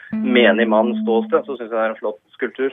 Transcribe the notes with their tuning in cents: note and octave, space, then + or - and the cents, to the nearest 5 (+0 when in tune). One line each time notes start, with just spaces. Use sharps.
A3 -20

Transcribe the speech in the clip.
menig mann-ståsted, så synes jeg det er en flott skulptur.